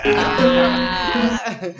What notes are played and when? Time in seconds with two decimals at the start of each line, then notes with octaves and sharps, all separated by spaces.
0.05 A2 C#4 G#4 F#5
0.38 F3 B3 C5 E6
1.15 A3 A#3 B4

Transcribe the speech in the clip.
Ah,